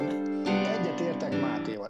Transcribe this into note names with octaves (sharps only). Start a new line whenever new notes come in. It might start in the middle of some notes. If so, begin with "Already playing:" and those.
Already playing: G3 D4 A4 C5 F5
C3 G3 B3 D4 F4
G2 E3 G3 D4